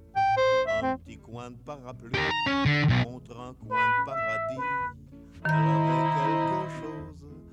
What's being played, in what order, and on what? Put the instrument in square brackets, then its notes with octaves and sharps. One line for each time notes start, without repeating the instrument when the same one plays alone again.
[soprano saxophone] G5
C5
E5
C4
[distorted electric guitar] G4 A#4
A#5
C#4
D3
B1
[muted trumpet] B4
E5
B4
[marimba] D#3 G6 [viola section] E4 C5 D#5 [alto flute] A#5